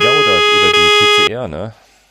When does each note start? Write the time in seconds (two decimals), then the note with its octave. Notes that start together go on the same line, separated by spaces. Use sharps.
0.01 G#4
0.74 G#4